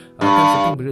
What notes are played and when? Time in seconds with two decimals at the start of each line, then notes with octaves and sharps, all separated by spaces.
0.21 G2